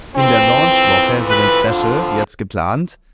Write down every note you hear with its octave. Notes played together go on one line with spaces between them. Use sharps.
F2 E3 C4
B4
F2 D3 F3